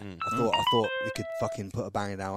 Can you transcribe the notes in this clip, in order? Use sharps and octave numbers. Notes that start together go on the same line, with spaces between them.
E6
A#5
B5
C5
E5